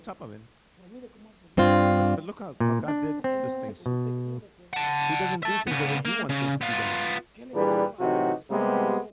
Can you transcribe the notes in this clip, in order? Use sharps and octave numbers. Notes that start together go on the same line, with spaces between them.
G2 C4 D4 F4
A#2
D4
C4
B2
F#5 A5
E5 A5
C#3 B3
A#3
C#3
B3 F4
A#2 E3 G3 D4 G#4 B4
A2 C3 E3 F#3 D#4 F#4
C3 G3 G#3 A#3 B3